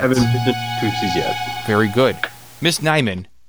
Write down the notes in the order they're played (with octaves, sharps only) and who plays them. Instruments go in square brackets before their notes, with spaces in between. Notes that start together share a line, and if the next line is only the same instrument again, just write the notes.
[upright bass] A#2 A#3 [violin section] F#5 G#5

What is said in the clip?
haven't been to Cousie's yet. Very good. Miss Nyman,